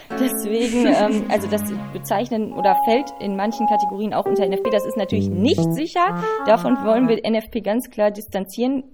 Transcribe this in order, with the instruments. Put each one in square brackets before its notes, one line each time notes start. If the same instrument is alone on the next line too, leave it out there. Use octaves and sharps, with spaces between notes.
[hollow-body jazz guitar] A3 C#4 F#4
[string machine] G#3 [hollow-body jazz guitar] C4 C#4
[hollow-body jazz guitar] G2
C#2
[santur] G#3 C#4
B4 F5
C#4 G#4
[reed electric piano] G4
C5
G2
E3
[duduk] F3
A4
C#4
F3
C#4
G3
E3